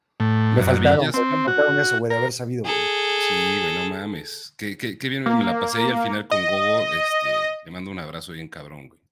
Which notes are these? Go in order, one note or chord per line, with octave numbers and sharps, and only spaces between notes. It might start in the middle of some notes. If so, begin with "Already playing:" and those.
A2
F#2
C4
F#4
A#4
G#4 A4
A#3
D#5